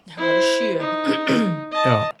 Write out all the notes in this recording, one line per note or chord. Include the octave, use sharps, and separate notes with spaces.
E4 C5
D#4
D#5 A5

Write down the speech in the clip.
Já, það eru sjö, já,